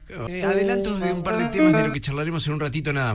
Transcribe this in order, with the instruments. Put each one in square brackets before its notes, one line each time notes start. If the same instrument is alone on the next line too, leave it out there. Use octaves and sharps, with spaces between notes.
[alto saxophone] G3
F3
A3
A#3
D#4
A3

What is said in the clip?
Eh, adelantos de un par de temas de lo que charlaremos en un ratito nada